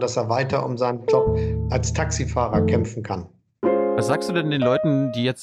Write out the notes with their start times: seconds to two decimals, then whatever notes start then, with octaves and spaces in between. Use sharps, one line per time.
1.08 A4
1.27 D#2 A2
2.52 F#2 D#3 F3 A3 A4
3.63 G#3 C#4 F4 C5
4.62 D#5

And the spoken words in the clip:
dass er weiter um seinen Job als Taxifahrer kämpfen kann. Was sagst du denn den Leuten, die jetzt